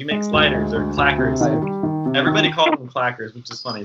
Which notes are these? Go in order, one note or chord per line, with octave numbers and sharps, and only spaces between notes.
G#3
D2
G#3
D2
D2
C3
D#3
G3
D#3
C3
D#3